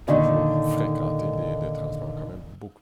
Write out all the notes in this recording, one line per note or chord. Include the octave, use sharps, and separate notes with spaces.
A#2 D3 D#3